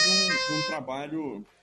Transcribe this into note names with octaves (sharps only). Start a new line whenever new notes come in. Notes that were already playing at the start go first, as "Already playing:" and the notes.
Already playing: D#5
C5